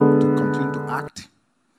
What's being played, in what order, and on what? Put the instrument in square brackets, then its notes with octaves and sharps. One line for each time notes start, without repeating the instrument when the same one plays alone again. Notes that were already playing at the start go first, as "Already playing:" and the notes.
Already playing: [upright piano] D3 G#3 B3